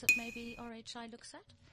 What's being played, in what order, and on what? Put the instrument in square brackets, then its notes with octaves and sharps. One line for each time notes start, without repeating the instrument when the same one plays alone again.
[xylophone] D#7